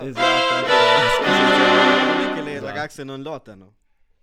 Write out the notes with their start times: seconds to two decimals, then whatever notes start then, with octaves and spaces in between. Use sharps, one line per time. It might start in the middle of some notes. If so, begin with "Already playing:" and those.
0.18 E4 C5 F5
0.66 A#4 B4 D5 E5 A5 B5
1.22 G3 C4 D4 F#4 G4 D#5